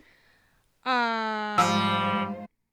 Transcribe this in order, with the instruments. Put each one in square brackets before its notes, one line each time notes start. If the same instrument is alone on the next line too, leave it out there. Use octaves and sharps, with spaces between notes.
[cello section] G#2 C5 [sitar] F3 [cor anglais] G3 [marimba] E6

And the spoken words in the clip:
that? Um,